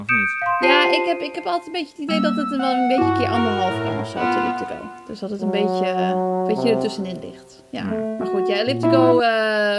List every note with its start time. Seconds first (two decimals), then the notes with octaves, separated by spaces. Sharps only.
0.09 D#6 G6 C#7 D7 E7
0.42 F5 C6
0.62 F4 G4 C5 A5 C7 D#7
2.09 G3 A#3 E6
2.59 F#5
2.98 G2 E4 F#4
3.32 A#4
3.70 A2
4.17 B3 F4 F#5
5.41 F#3
6.55 C3
7.88 A3
8.19 F#4
8.67 A#2
8.83 E4